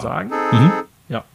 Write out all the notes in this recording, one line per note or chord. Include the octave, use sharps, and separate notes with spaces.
C4 D#4 G#4 A4